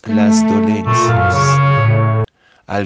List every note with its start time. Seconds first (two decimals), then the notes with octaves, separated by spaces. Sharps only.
0.09 A3
0.87 A#2 A3
1.08 F#2 F5
1.33 C#3 C#5
1.77 A2